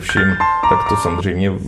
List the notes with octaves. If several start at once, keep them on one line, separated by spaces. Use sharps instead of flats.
G6
F6 A6
A5 C6
A#5 D6
A#5 D6